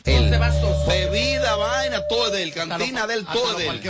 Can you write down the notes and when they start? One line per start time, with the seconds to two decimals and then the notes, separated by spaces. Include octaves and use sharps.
0.07 D2 D5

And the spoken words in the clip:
Él. Entonces va. Bebida, vaina, todo de él. Cantina de él, todo de él.